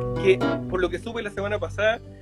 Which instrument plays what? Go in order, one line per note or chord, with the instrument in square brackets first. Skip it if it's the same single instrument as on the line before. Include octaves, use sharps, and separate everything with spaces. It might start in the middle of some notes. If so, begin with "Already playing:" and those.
Already playing: [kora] B2
[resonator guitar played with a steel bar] E3
G3 A#3 C#4 E4